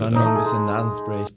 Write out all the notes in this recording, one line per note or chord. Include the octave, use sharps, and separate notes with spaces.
D#4
A3
G#4
G#3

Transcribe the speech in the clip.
war da? nur ein bisschen Nasenspray. Ich